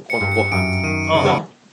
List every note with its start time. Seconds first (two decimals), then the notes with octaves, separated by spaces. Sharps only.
0.10 C#7
0.21 G2
0.32 C#7
0.52 F#2 D7
0.84 D#3 D#7
1.15 C#3 C#7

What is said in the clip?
このご飯に。あ